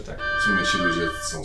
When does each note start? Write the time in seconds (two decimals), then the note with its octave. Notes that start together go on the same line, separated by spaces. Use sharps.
0.20 D5 G6